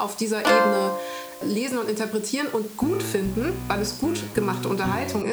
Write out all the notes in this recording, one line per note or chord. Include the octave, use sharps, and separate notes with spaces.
D4 F4 C5
A2
B1
G#2
B2
F#2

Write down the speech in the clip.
auf dieser Ebene lesen und interpretieren und gut finden, weil es gut gemachte Unterhaltung mhm.